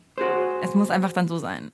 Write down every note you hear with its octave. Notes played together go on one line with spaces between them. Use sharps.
F#4 G#4 C5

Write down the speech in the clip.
Es muss einfach dann so sein.